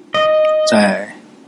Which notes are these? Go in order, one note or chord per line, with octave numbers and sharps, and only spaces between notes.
D#5